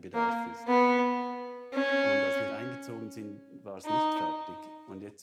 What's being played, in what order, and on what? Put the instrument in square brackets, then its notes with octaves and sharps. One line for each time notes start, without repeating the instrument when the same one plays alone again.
[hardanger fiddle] A#3
B3
C#4
D#4